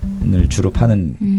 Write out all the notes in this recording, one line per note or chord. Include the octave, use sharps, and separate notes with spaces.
G3
D3
C2 D#4
D#2
E3